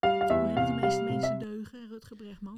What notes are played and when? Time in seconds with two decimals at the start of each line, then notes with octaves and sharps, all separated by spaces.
0.03 G3 F5
0.21 F5
0.30 E2 E5
0.56 C3 F5
0.83 G3 F5
1.09 C3
1.23 E5